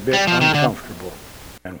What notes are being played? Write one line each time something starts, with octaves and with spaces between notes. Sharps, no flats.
G3
F3
D#3
D3